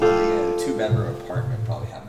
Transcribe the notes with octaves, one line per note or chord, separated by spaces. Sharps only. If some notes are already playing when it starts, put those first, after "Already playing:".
F4 G4 A4